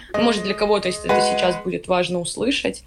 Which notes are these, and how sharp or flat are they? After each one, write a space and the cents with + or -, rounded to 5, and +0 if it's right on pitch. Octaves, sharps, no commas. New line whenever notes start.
G#3 +25 D#5 +0
G#3 +0 F#4 +0 B4 +10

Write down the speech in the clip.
Ну, может, для кого-то, это сейчас будет важно услышать,